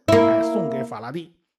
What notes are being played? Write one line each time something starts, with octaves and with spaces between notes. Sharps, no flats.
A#3 E4